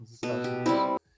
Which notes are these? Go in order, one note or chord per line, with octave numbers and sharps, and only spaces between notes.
B2 A4
G4
G3 C4 E4